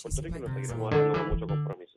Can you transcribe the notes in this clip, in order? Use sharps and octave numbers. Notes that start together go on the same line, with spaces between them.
D3
E3
C3
A#2
D3
E3
E3
D3